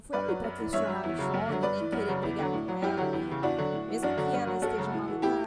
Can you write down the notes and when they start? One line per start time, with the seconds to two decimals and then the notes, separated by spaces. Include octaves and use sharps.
0.13 G2 B4 D5
0.28 F#3
0.44 F#2
0.59 E3
0.73 G2 C#5 E5
0.88 F#3
1.04 E2
1.19 C#3 F#3
1.34 F#2
1.48 D3 F#3
1.63 G2 B4 D5
1.79 E3
1.93 F#2
2.08 C#3 F#3
2.23 E2
2.39 D3 F#3
2.53 A2
2.68 F#3
2.82 F#2 E4 G4
2.97 D3 F#3
3.13 E2
3.27 C#3 E3
3.42 E2 D4 F#4
3.58 D3 F#3
3.73 A2
3.88 E3
4.03 F#2 D4 F#4
4.17 D3 F#3
4.33 G2
4.47 F#3
4.62 F#2 F#4 A4
4.78 C#3 F#3
4.92 A2
5.08 E3
5.22 A2 E4 G4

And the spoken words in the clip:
foi ali para questionar a Michonne, nem querer brigar com ela, nem mesmo que ela esteja maluca,